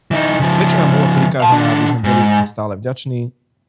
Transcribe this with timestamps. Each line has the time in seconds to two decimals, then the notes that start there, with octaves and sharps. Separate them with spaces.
0.11 E3 D#4
0.40 C#3 F3
1.40 F5 A5
1.53 D#3 D4
2.04 G#2